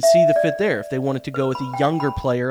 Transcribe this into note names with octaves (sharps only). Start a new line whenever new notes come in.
E5
D5
B4
B5
G5
B5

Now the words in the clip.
see the fit there if they wanted to go with a younger player,